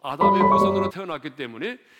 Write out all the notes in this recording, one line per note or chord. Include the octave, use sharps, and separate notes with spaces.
G3 B5
G3 B5
C#6
G3